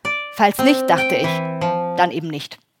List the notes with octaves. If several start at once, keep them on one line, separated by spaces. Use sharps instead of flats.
D5
C4
G5
E3
F3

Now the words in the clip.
Falls nicht, dachte ich, dann eben nicht.